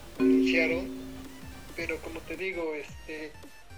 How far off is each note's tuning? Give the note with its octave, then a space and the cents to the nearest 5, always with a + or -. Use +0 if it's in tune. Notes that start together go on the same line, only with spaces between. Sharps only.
C4 +15 F#4 +30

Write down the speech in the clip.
anunciaron. Pero como te digo, este